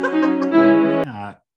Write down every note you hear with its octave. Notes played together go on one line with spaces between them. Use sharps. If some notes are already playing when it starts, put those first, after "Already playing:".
Already playing: F#3 C#4
D#4
E3 G#3 C#4 E4